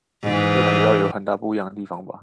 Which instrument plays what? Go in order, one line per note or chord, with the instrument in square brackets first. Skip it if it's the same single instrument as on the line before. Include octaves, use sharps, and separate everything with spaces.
[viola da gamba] G#2 E3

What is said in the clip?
就感觉到有很大不一样的地方吧。